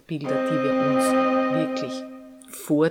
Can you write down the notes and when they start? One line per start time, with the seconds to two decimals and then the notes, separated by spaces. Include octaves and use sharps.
0.24 C4 D#5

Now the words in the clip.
Bilder, die wir uns wirklich vor